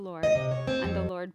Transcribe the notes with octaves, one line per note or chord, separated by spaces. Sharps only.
D#5
C3
C#5
C4
F2